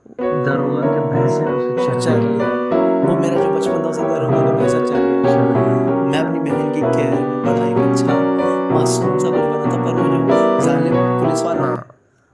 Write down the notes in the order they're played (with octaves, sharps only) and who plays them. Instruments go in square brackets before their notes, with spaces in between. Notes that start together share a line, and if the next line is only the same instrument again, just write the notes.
[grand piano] B3 F#4 C#5
C#3 F#3 B3 D4
D3 A#3 E4 A#4 C#5
D3 F#3 A#3 E4 A#4
B3 F#4 B4
F#3 B3 F#4 B4
A#2 G3 A#3
B3 F#4 B4 D5
F#3 A#3 C#4 E4
D3 G3 C#4 E4
G3 C#4 G4 A#4 C#5
F#3 B3 E4 A#4 C#5
A#3 E4 G4 C#5
C#3 G3 A#3 E4 G4
B3 F#4 C#5
A#3 C#4 F#4
B2 A#3 C#4 G4 C#5
B2 G3 C#4 E4
F#3 C#4 G4 A#4
E3 A#3 C#4
B3 D4 G4 A#4 D5
B2 A#3 C#4 E4 B4
B3 D4 G4
A#2 F#3 A#3
B2 G3 C#4
F#3 C#4 F#4 A#4 D5
F#3 C#4 F#4 B4 D5
B2 F#3 A#3 E4 G4
D3 F#3 B3 F#4
A#3 D4 G4 A#4 D5
B2 F#3 A#3 D4 F#4
E3 A#3 C#4 F#4 A#4
G3 B3 E4 A#4 D5
C#3 E3 B3
B2 F#3 B3 F#4 C#5
A#3 E4 G4
F#3 A#3 D4